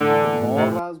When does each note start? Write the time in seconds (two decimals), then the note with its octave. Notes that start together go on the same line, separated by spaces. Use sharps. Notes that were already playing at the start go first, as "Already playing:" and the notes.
Already playing: A2 D3
0.08 E3
0.24 A3
0.40 A2
0.56 A2 C3